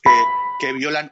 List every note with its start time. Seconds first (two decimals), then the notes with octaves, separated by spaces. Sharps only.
0.06 B5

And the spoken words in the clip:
que, que, violan